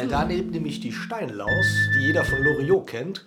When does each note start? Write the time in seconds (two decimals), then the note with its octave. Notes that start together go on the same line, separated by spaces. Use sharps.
0.13 F3 A3
1.47 G#2 D#3 A6
2.28 C3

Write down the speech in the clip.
Hm. weil da lebt nämlich die Steinlaus, die jeder von Loriot kennt.